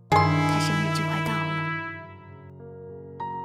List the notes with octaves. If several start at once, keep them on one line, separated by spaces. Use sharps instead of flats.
G2 D#3 E4 G#4 C6